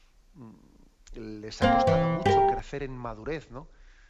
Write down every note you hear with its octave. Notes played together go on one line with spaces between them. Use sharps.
A#3 C4
E3
G4 A#4